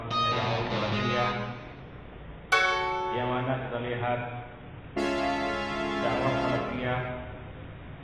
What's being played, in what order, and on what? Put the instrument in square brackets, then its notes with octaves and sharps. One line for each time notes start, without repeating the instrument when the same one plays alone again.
[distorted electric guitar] D#5
B2
G#2
G#3
[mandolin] F#4 A4 C#5
[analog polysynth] G#3 C#4 F4 A4 E5 F5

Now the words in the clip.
khususnya dakwah salafiyah yang mana kita lihat dakwah salafiyah